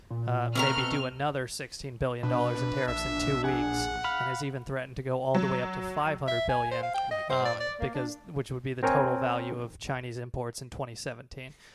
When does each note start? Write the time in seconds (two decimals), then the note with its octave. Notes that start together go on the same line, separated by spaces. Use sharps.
0.11 A#2
0.55 B2 A3 C4 A#5 F6
2.23 B2 D4 B4
2.88 A#1 E5
3.44 G#4 F#5
4.04 F5 B5
5.34 F#3
6.28 E5
6.49 G#5
6.71 C5
6.83 F5
6.94 G5
7.11 D#5
7.30 C5
7.45 D5
7.60 D5
7.79 A#3
7.94 D4
8.83 C4 A#4 C#5 G#5